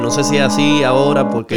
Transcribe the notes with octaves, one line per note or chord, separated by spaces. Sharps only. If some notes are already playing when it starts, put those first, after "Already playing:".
Already playing: D4 G#4 B4
G#3
G#4
D4
B4
G#3
C#4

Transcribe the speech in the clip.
No sé si es así ahora porque...